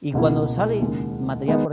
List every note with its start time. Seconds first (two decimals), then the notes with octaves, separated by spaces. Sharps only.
0.13 C#2 B2 A#3 E4
0.80 D#2 C#3 G#3
1.47 D#3 G#3 B3 D#4